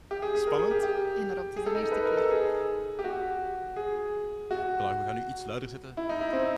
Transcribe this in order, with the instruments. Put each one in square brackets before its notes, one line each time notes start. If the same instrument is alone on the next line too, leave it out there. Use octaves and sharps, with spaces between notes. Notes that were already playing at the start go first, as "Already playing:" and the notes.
[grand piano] G4
G#4
G#4
A#4
G#4
G4
G4
G#4
A4
D#4
B4
A#4
A4
G#4
G4
F#4
G#4
F#4
E4
D#4
E4
C4